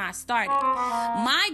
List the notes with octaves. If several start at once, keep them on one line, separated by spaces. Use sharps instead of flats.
C#4
C4
B3
A#3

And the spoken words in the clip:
I started, my